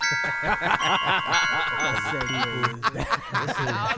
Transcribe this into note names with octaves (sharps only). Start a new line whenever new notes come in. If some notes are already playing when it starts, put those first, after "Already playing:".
A#5 F6 G6 G#6 B6 C#7
C6 C#6 C7 F7 F#7
F6 F#6 G#6 C7 C#7 F#7
C#7
C7 F#7